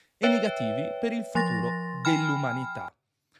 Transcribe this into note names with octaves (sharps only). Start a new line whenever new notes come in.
B4 C#5 E5 G5
F3 C6 A6 A#6
G5 G#5 B5 F6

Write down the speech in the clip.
e negativi per il futuro dell'umanità.